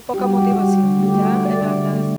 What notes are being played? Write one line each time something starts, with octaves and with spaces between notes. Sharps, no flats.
G4
G3 F#4
G4
G3
F#4
G3 G4
G3
D3
A3 G4
A3 F#4
A3
A3 D5
D3
D3
A3